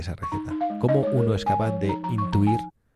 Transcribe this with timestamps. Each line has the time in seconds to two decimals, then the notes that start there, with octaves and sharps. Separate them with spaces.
0.23 C#6
0.32 D#4 A#5
0.50 D#4
0.61 F5
0.70 G#3
0.89 D#4 D#5
1.03 G#3 C#5
1.17 A#4
1.27 G#3
1.46 G#3 G#5
1.61 C#5
1.66 F3
1.84 D#4 A#5
2.03 F3 A#5
2.18 F3 C#6
2.33 A#5
2.42 D#4 G#5